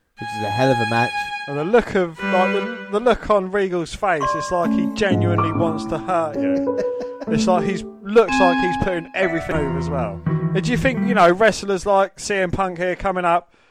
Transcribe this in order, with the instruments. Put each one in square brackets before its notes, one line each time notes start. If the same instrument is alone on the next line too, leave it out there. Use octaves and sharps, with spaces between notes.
[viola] G#5
G3 B4
[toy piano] D5 C6 C#6
[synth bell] A3 C#4
[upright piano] G#2
D6
A2
C#4
B4
A3
G4
[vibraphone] C4 [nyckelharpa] G#5
[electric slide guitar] D5 E5 F#5
E2 F4 A#5
D#3 E3 E4 F#4
G3 A3